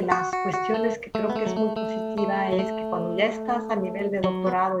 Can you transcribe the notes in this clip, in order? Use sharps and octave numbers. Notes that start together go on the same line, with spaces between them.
F#4
F#4
F#4
A3
A3
B3
A3
F#3
A3
A3
A3
F#3
A3
F#3
B3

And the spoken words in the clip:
las cuestiones que creo que es muy positiva es que cuando ya estás a nivel de doctorado